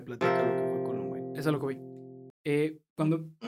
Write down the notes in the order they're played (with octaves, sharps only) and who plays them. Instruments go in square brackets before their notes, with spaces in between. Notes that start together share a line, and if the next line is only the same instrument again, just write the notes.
[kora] C3 F3 A#4 E5